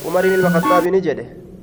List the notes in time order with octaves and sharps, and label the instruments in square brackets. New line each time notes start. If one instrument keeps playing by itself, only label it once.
[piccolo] F#6
[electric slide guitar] F3
[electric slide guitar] D#4 A5 [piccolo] C#6